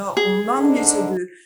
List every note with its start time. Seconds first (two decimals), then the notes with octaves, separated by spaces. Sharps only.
0.17 G#4
0.59 G#2 D3 D4